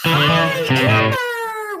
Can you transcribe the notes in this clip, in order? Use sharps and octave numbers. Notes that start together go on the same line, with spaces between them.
E3
D3
E3
C3
A2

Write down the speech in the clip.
Hi, Amber.